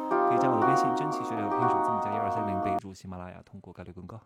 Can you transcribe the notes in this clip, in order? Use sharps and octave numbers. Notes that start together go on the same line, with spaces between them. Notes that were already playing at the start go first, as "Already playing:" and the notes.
Already playing: C4 D#4
G3 F4 G4
C4 D#4
A#3 F#4
D#4
A#3
D#4
G4
A#3 F#4
D#4
A#3
D#4
A#3